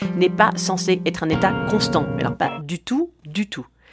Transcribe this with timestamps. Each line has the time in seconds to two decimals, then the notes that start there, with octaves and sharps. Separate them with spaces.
0.02 F3 G3
1.32 D#1 B1 F2 C#3 A#3 A#4
2.44 C#3 A#3 E5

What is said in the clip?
n'est pas censé être un état constant. Mais alors pas du tout, du tout.